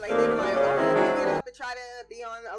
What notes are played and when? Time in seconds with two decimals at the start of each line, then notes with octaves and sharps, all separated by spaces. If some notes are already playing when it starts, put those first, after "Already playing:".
0.09 D#2 A3 A#3 C4 D5 F5
0.38 F#2 A#2 G3 D5
0.54 C#3 C#4
0.77 D#3 E3 G#3 C4 E4
0.95 F#3 G#3 C4 D4 E4
1.23 D#3 G3 B3